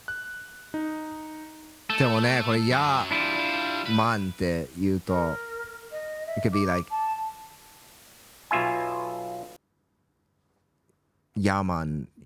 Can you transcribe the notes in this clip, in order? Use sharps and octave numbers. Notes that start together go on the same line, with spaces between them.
F#6
D#4
A3 A4
F#2 F#3
E3 G3 D4 E4 F4
G3 F5
B4
A#4
D#5
E5
D6
A5
B1 B2 F4 E5 G#5